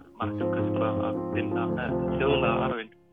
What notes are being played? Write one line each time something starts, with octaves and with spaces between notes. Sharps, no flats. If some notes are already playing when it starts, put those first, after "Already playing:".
G#2
F3 C4
G#2
F3 C4
G#2
F3 C4
G#2
F3 C4
D2
C3 F3
D2
C3 F3
D2